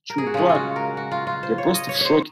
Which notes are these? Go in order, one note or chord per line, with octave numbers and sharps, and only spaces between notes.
A#4
G#4
F#4
C#3 G#3 C#4 F4
F4
F#4
A#4
F#4
F4
F4
C5
C#5
D#5
C#5
C5 C#5